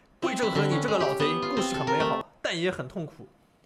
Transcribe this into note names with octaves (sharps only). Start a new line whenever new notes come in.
C4
E4
D3
C#4
G#3
G4
B3
F4
C4
A4
A#4
A3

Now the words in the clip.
桂正和你这个老贼，故事很美好，但也很痛苦。